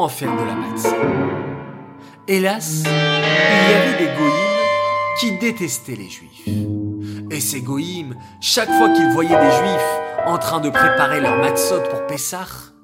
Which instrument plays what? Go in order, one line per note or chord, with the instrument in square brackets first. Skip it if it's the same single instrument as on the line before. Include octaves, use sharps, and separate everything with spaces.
[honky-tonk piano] A2 A#3
A2
F4 A4 A#4 C#5
D#2 G#2 C#3 G3
[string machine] D#3
[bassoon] D3 [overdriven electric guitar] G4 [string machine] G#5
[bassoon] D#3 [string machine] F3 C#5 A6 [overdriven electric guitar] G#3 C#4
[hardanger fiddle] D5 C6
[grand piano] G#2
[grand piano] E4 [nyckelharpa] G5
[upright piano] A#4 B4 D#5 F#5 G5
E5
C5 G5 E6 G6 G#6
C#4 A#4 A5 D#7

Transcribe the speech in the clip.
en faire de la matzah. Hélas, il y avait des goïmes qui détestaient les juifs. Et ces goïmes, chaque fois qu'ils voyaient des juifs en train de préparer leur matzot pour Pessah,